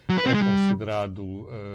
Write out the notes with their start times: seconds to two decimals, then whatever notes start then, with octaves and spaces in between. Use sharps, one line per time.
0.09 F#3
0.18 B4
0.26 C4
0.34 G#3
0.42 G3